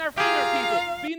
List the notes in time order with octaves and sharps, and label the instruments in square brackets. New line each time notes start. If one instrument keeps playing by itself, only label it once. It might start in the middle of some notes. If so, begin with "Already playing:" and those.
[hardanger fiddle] F4 A#5 [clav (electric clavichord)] G4 G#4 [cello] F5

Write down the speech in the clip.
our finger at people, being